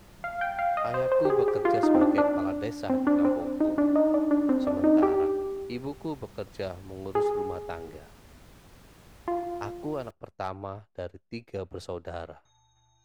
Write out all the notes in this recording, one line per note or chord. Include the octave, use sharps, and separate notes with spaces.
F5
G5
F5
D#5
C5
C5
G4
G#4
G4
F4
D#4
C4
D4
D4
C4
D4
C4
D#4
D4
D#4
D4
D4
C4
D4
D#4
G4
G#4
F4